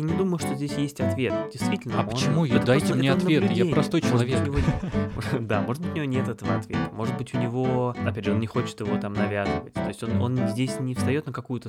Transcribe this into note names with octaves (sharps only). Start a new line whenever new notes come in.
E2 D3 G3 D4 F#4
D3 G3 C4 F#4
D2 D3 A3 D4
G2 F#3 B3 E4
D3 A3 E4
A2 F#3 B3
A2 E3 G3
C3 E3 G3 B3
E2 B2 G3 B3 D4
B2 G3 D4 F#4
D2 C3 G3
A2 G3 C4 F#4
D3 G3 B3
C3 E3 A3 C4
G2 E3 A3 E4
D2 D3 F#3 B3
G2 D3 A3
D2 C3 F#3 A3
A2 E3 G3 C4
F#2 D3 G3 D4
A2 E3 G3
A2 E3 B3
D2 C3 E3 B3
D3 F#3 A3
D3 F#3 B3 E4
E2 C3 E3 A3
G2 E3 B3 F#4
G2 D3 A3 D4
A2 E3 A3
B2 G3 B3
A2 G3 D4 F#4
E2 D3 A3 C4 F#4
D2 C3 F#3 C4 E4
G2 F#3 A3
B2 G3 B3 E4
D3 A3 E4
G2 D3 F#3 B3